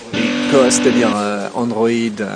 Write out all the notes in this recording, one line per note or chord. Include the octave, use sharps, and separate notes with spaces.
B3 D4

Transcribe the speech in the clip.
C'est-à-dire euh, Android,